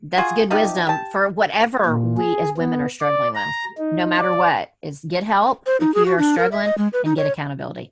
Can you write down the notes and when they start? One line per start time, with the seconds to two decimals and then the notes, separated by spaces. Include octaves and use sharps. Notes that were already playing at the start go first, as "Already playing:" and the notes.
0.18 F4 F#4 G#4
0.50 C3 F3 D#4 G4
0.87 G4 A5
1.86 A#2
2.17 G#4
2.58 B3
3.02 D5
3.35 A#5
3.78 D#4
4.20 D5
5.66 C5
5.80 D#4
5.94 G#4
6.06 F#4
6.18 D4
6.38 A#4
6.52 E5
6.65 D#5
6.78 G#3
6.93 B4
7.05 D#4
7.17 C#5